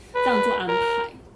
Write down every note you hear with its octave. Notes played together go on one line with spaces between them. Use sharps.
B4
A#4